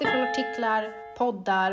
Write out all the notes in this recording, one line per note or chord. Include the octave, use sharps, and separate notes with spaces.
A4 F5 G#5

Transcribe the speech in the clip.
ifrån artiklar, poddar